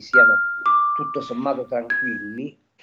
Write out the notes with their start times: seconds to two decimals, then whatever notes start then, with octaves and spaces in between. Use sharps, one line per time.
0.13 F6
0.66 D6
1.90 G#6